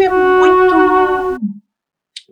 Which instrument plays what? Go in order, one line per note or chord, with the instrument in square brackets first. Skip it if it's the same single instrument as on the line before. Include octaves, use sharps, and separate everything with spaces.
[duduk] F#4